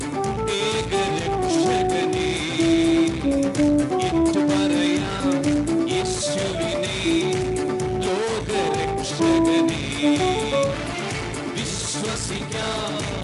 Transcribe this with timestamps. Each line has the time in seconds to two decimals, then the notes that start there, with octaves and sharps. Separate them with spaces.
0.15 G4
0.37 A4
0.60 A4
0.92 G4
1.26 G4
1.38 F#4
1.51 E4
1.63 F#4
2.58 E4
3.24 C#4
3.57 D4
3.90 F#4
4.12 E4
4.34 D4
5.23 C#4
5.44 D4
5.67 E4
5.89 F#4
6.22 D5
6.54 E5
6.72 D5
7.04 E4
7.21 F#4
8.53 G4
9.19 E4
10.02 D4
10.19 F#4
10.35 A4
10.52 C#5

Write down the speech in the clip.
ഏകരക്ഷകനെ ഏറ്റു പറയാം യേശുവിനെ ലോകരക്ഷകനെ വിശ്വസിക്കാം